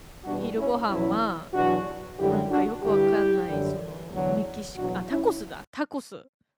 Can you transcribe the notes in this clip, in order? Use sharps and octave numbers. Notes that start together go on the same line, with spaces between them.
E2 B2 G3 D4 F#4
C#4 E4
E2 B2 F#3 C#4 E4
E2 B2 F#3 D4 F#4
F#2 D3 G3 E4 G4
D4 F#4
G2 D3 G3 E4 G4
F#2 D3 G3
E2 D3 F#3
E2 B2 F#3 D4 F#4
C#4 E4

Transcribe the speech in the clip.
昼ご飯は、なんかよくわかんない、その、メキシあ、タコスだ、タコス。